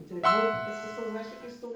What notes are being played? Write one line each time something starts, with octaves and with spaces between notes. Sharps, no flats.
E5 F#5 C6 E6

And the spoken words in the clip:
tremor, porque as pessoas acham que eu estou